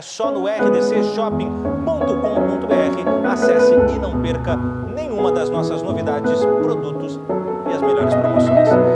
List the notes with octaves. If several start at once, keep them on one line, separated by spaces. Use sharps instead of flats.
C#4 C#5
G#3 B3 B4
G#3
E2
D#2 C#4 C#5
B3 C#4 C#5
D#5
F#3 C#4 C#5
F#3 C#4 C#5
A3 C#4 C#5
B3 B4
A3 B3 B4
B3 B4
C#2 A4
B2
B2
B2
B3 G#4
E3
A2
A4
A3 B3 B4
G#4
D#3
C#4
F#3 A4
A4
C#4 A4
G#4
B2 E5
D#5
E4 E5
B2 D#5
E5
D#4 D#5
A4
F#3 B3 B4